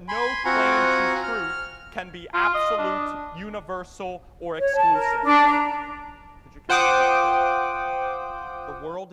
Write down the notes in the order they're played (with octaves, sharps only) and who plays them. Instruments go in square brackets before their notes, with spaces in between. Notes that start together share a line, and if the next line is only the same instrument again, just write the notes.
[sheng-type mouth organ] G#5 B5 C6
C4 F4 F#4 F#5 G#5 A#5
F6
[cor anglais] F4
D#5
D4
[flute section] C#5
A5
A#4
D4
A#5
[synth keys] F4 C5 F#5 G5 D6 D#6